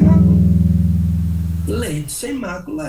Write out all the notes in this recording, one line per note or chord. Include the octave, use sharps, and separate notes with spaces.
E2 G#2 F#3 G#3